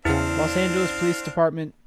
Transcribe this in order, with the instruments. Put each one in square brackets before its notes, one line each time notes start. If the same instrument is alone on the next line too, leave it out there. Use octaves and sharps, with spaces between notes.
[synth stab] E2 C#3 [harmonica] C4 D4 F5 [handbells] E4